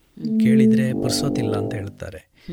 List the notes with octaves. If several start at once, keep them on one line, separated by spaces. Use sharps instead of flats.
A3
G1